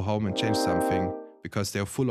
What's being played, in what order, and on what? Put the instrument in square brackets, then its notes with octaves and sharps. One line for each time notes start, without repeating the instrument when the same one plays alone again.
[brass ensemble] A#3 C4 D4 D#4 G4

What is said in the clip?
home and change something because they're full